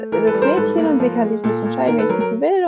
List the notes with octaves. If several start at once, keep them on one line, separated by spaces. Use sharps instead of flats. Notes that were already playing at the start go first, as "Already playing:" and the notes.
Already playing: A3
E3 A#4
A4 B4
G3
A#4 C5
G#2 A4 B4
A#3
F3
G#3
A#2 A4
A#2
D#3 A#4
A4 B4
F#3 A#4
A#4